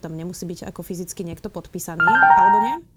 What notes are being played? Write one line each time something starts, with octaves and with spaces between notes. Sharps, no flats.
F6
A5
G6
G5
A#5